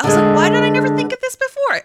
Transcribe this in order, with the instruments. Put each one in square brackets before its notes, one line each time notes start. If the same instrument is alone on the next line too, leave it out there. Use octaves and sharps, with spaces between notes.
[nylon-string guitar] D3 G#3